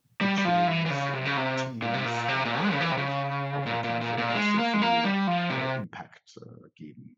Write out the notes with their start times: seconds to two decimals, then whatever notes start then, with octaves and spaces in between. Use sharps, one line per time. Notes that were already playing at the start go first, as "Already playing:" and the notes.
0.21 G3
0.38 G3
0.45 F3
0.68 E3
0.86 E3
0.90 C#3
1.14 C3
1.25 C#3
1.37 C3
1.82 A#2
1.94 C3
2.05 A#2
2.28 C3
2.45 A#2
2.62 G#3
2.73 C#3
2.81 E3
2.91 C3
2.97 C#3
3.66 A#2
3.84 A#2
4.01 A#2
4.18 A#2
4.30 A#3
4.35 G#3
4.59 A#3
4.74 G#3
4.82 A#3
5.04 G3
5.27 F3
5.50 C3